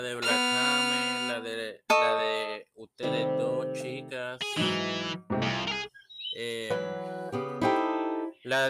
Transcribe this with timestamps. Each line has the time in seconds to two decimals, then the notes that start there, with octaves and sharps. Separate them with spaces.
0.22 B3 F6
1.90 A4 D#5 C#6
3.03 C3 D#3 G3 A3
4.42 G#4
4.57 G#2 E3 F#3 D#4
5.30 G#2 C3 A3
5.42 C2 F2
5.68 G#4 A#4
6.70 E3 F#3 B4
7.32 C#3 B3 G4
7.61 D#4 E4 G4 A4 C5 G5